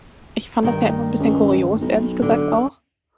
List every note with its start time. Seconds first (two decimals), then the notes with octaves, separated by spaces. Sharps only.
0.62 G2 D#3
1.19 C#2
1.81 B1 D#4
2.22 D3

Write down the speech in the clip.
Ich fand das ja immer ein bisschen kurios, ehrlich gesagt auch.